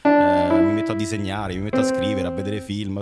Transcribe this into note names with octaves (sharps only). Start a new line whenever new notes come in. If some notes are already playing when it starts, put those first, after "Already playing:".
D4
E4
C4